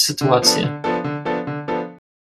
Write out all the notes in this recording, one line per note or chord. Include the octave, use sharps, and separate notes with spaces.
D3
F3 B3 D4 A4
D3
F3 B3 D4 A4
D3
F3 B3 D4 A4
D3
F3 B3 D4 A4